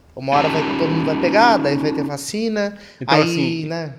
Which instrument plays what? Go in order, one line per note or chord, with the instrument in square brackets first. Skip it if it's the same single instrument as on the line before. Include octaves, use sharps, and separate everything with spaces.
[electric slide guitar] C#4 D#4 F4 G4 A5 A#5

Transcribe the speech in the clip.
Uma hora vai, todo mundo vai pegar, daí vai ter vacina. Então, aí, assim, né?